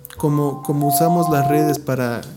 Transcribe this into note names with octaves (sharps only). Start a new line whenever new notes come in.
A#5
C6
G5
G5
F5
F5
A#5
C6
G5
F5
G4
F4
G4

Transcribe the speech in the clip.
como, como usamos las redes para